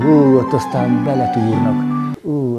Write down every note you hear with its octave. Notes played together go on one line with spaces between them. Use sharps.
F#3 A3 C4 A#5
B5
C6
C6
A5
G#5
G5
F#3 B3 D4 G#5
F#5
G5
G#5
D3 F#3 B3 D4 A5
D6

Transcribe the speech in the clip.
hú, ott aztán beletúrnak. Ú,